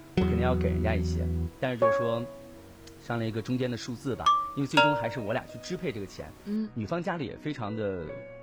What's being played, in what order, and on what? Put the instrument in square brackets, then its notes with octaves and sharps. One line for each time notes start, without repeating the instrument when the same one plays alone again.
[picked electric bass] E2 F#3
[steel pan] C#5
[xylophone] D6
A#4 D5 A#5 F6 F7